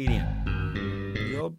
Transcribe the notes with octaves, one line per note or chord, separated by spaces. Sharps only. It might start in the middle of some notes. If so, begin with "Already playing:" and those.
G#1
F#2
G2
G#2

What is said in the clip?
irían? Yo,